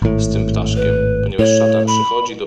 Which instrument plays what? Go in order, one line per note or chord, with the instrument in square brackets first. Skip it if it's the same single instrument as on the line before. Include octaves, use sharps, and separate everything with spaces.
[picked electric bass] G#1 A2
[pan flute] B4
[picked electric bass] A2 [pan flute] C#5
[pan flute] B5